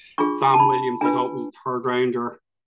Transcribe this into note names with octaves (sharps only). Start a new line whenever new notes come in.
D4 F4 G#4 C#6
A5
B5
D4 F4 B4 G#5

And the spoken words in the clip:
Sam Williams, I thought was a third rounder,